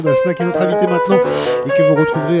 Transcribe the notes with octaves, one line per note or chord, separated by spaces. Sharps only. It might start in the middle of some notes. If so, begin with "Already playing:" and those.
C5
A#3
D#3
G#3
B4
B3
D2
B2
C#5
A#4
C3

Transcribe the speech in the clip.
d'Asna qui est notre invité maintenant et que vous retrouverez